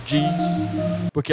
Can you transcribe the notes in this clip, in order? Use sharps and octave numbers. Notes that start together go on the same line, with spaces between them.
D#5
F3 F5
D#4 F5
G#2
F3 D#5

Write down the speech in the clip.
diz, porque